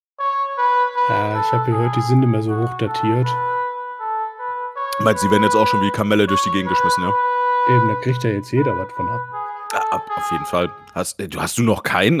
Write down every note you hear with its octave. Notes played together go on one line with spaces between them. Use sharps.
C#5
B4
B4
A4
G#4
F#4
A4
B4
A4
B4
C#5
B4
C#5
B4
B4
B4
B4
G#4
A4
G#4